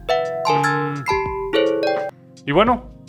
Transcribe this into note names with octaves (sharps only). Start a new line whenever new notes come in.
B4 E5 F#5
A#4 G#5 A5 C6
E6 F6 G#6 A6
G4 A5 B5 C7
E4 G#4 A4 C5 C#5
D5 G5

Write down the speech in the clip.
Mm, y bueno,